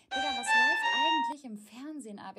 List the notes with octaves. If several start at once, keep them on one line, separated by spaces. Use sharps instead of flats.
G5
A5
A#5